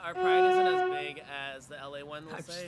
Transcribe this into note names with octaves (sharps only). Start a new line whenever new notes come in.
F#4